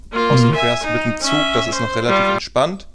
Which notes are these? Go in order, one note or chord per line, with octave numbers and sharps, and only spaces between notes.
A#3 F4
E5 G#5
D#4
C#4 E5
C5
G3 F4